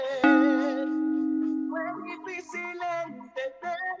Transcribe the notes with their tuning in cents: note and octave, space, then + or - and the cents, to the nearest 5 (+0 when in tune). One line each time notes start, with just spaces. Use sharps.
C4 +40 D#4 +15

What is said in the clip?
Fue difícil entender